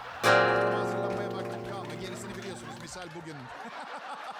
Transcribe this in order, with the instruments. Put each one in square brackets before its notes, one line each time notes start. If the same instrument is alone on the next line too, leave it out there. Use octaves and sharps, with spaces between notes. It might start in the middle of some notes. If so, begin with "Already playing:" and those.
[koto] A#2 F#3 A#3 C4 G#4 D5